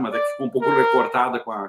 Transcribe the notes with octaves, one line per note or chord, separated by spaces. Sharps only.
D5
A#4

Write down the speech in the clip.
mas é que ficou um pouco recortada com a.